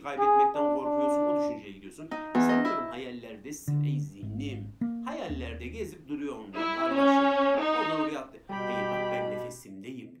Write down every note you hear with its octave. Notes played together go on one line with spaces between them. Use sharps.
G#4
D4
D4
D#4
E2
D#5
E4
D3
G#1
A#3
D#2
E4
C#4
D#4
B2 G3 G4 G5 B5